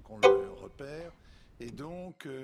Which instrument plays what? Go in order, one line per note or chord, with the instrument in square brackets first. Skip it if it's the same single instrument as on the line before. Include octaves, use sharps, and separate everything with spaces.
[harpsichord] G4 B4 C5 F#5